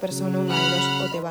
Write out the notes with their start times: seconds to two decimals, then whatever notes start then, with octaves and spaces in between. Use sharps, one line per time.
0.11 C#3 F#3
0.50 F#5 B5 F6 F#6